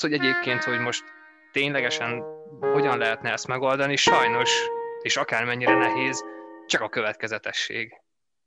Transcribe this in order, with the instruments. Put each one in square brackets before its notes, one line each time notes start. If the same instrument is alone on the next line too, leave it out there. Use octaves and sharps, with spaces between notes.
[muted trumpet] F4
D#4
[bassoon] D#3
[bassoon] C#3 [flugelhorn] G#4
[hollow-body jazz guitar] A#4
[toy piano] E4 G#4 C5 C#5 G5